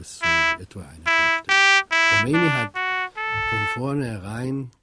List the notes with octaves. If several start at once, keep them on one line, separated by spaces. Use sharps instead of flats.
E4
E4
G4
E4
D4
F#4
A4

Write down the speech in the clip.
es so etwa eine Vorstellung. Khomeini hat von vornherein,